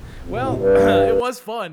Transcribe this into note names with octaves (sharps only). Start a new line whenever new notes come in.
F2
B2
A2
C3
G2